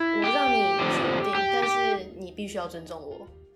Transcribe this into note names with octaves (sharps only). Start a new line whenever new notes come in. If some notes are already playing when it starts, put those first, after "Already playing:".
Already playing: E4
G4
F2 D3 F3
G4
G4